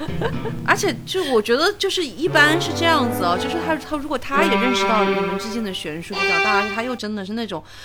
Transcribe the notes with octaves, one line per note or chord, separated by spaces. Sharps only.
D#2 C3 F3
C2 A#2 D#3 E3
C#3 F4 G4 A4
G2 B3 D4
G#2
F2 A4 F#5 G#5
G3
G4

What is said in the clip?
而且就我觉得就是一般是这样子哦，就是他他如果他也认识到你们之间的悬殊比较大，而且他又真的是那种